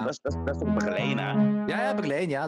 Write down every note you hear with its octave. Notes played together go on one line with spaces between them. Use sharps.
E2
G#3
C#3
G#3
G#3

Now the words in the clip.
Dat, is, dat, is, dat is toch Berlijn, hè? ja, ja, Berlijn, ja.